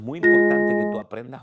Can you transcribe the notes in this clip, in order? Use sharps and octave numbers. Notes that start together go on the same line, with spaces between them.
G#3 F4 A#6